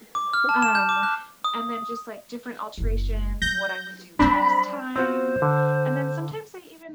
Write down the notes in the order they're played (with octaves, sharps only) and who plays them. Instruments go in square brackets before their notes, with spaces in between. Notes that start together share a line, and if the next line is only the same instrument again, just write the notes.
[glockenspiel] D6
F6
A5
E7
G6
D6
F#6
D#6
[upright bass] F#1 E4
[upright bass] F#3 [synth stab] G6 A#6
[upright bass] F#3 G3 [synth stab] C4 D4 [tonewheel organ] B5
[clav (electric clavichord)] C4 F4 F#4 [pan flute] C5
[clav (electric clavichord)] D3